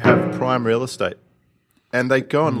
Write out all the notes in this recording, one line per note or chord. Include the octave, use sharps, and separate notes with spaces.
G#2 B2 D#3 F3 F#3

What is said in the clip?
have prime real estate. And they go and hmm.